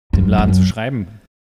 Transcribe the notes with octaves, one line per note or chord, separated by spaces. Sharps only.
F#2
F#2